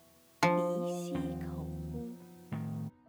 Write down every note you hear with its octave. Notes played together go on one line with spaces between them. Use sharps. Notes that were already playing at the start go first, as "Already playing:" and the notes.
F3
D#2 C4
A2 D#3